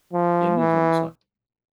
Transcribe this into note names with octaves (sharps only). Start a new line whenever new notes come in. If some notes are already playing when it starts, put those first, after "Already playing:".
F3
E3